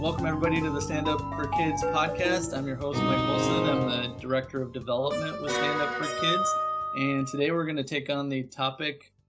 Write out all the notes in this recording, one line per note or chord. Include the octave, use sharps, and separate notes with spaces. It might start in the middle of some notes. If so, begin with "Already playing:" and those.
C#4
D#4
A5
A#4
C#4
B5
E5
G#5
D4
B4
D5
E4
C2 B2 D#4
G#1 C#3 C5
D5
A#3 B3 F#4
D#5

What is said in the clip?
Welcome, everybody, to the Stand Up for Kids podcast. I'm your host, Mike Olson. I'm the Director of Development with Stand Up for Kids. And today we're going to take on the topic